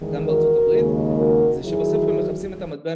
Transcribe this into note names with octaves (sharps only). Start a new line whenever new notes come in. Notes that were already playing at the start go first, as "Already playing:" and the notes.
Already playing: E2 D#3 G#3
F#4 A#4
D#2 C#3 G#3
F#4 A#4
E2 D#3 F#3 E4 G#4